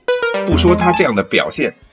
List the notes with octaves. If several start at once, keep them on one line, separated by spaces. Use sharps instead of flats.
B4
A#4
G3
E2
G#3
G#5
A5